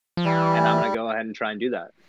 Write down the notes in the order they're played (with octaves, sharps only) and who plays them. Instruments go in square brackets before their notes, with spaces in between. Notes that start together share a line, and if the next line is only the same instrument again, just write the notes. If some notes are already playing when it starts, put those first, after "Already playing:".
[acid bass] F3
[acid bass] E3 [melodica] G3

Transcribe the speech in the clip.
and I'm gonna go ahead and try and do that.